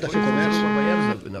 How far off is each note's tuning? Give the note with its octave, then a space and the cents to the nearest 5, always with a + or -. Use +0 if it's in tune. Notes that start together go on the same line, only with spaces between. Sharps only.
G#3 +15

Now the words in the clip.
da FEComércio. Foram companheiros da, da